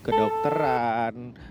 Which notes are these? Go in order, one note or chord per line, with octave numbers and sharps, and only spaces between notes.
A4
A4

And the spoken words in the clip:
kedokteran,